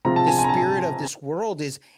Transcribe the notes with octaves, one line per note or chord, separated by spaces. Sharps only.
C3 F3 G#3 C4 F4 A#5
A5
G#5
G#5
A#5
A5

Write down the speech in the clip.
The spirit of this world is